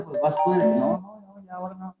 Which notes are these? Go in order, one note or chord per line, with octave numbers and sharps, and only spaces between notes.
D5
G5 A#5
A3 D5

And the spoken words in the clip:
Pues vas tú. Y que, no, no, no, ya ahora no.